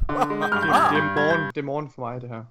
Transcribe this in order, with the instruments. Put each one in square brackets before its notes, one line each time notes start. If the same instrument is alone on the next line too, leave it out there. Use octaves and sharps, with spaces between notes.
[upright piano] D3
G#3
G6
G2 F6
G6
G2 G#6
G#6
G2 G6
G2 G#6
G6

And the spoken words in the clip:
det, det, er morgen, det er morgen for mig, det her.